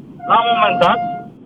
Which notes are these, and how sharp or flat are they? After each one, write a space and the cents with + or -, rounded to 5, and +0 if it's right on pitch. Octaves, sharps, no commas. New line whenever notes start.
F5 +15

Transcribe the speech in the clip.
La un moment dat,